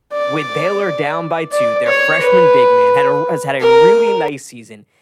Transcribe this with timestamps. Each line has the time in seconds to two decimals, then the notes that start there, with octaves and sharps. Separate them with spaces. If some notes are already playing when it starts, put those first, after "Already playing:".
0.13 D5
1.52 D5
1.86 C#5
2.21 B4
3.60 A#4